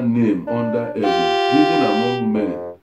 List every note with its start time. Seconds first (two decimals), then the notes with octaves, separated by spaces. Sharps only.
0.47 D4
1.04 F4 G4
2.35 F2